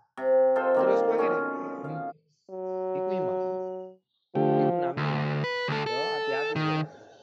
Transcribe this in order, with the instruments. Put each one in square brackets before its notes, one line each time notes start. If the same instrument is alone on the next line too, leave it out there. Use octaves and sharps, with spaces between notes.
[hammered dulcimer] C3
F4 A4 C5 D#5
D#3 A#3 C4
B2 C#4
F5
[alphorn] F#3
[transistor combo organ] D3 A3 G4 [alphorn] F3
[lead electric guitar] D2
B4
D2 A4
A4
D#3